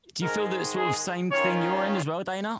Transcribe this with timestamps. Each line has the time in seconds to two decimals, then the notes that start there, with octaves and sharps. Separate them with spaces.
0.22 G#2 D#3 G#3 A#4
0.76 G#4
1.31 D#3 C#4 F4 C#5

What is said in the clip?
Do you feel that sort of same thing you're in as well, Dana?